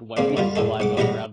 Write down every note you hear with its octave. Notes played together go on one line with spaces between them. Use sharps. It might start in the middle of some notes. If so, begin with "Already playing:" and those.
C#3 A#3 C4 D4
D3 G3 F4
A2 D3 G#3 A4
G#2 F#5 D6
E2 G3 G4 D#5 F#5 A#5